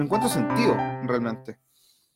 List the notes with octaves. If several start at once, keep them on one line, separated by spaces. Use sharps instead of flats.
C3 A5
G5
D4
C3 B5
C3 A5
G5
C3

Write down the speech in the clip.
encuentro sentido, realmente.